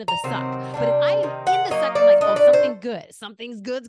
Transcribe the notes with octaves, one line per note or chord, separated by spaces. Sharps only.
A#5
C3 D#3 F#3 C4
C3 G3 D4
C3 D#3
F#5
F#3 A#3 D#4 D#5
D5
A#2 A3 D4 D#5
D5
C5